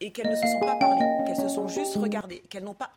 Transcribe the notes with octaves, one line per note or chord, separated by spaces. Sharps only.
A#3 D#5
A#3 F5
G#4 G#5
C#4 G5
A#3 D#5
C#4
C#4
G#4
G4
G#3